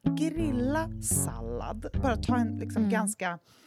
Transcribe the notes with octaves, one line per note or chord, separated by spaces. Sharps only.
E3 C#4
F1 A2
F#2 C#3
F1
D1 D2 G2
G2 A#3 D4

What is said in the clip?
grilla sallad. Bara ta en liksom, Mm. ganska